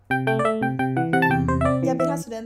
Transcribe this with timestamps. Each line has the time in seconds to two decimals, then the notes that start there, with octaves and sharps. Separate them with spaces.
0.10 C3 G5
0.27 A3 G5
0.39 D5
0.45 A3 E5
0.61 C3 G5
0.79 C3 G5
0.96 E3 F#5
1.13 C3 F#5
1.22 A5
1.30 E2 G5
1.48 C3 C5
1.61 E5
1.64 C4 D5
1.83 E3
1.99 E3 E5